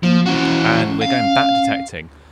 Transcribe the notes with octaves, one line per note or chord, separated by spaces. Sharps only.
F3 A#3
E3 C#4 F#4
F5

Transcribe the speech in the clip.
and we're going bat detecting.